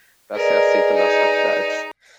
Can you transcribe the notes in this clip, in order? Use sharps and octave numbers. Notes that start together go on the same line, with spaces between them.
G#4 A#4 B4 D5 D#5
D#4